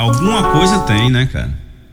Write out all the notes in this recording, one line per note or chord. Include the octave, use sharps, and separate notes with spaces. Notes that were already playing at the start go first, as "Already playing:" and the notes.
C#4
A4
F#4